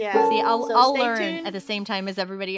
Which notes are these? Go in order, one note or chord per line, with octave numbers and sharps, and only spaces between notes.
C#4 A4 A#4 A5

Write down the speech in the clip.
Yeah, See, I'll so I'll learn tuned. at the same time as everybody